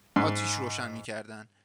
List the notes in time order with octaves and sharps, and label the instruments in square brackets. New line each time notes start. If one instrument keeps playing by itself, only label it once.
[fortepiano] G#2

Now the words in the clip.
آتیش روشن می‌کردن.